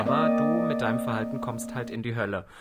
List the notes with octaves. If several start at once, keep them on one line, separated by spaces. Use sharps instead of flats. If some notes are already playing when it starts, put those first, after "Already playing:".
A#3 C4 D5 D#5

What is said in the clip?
aber du mit deinem Verhalten kommst halt in die Hölle.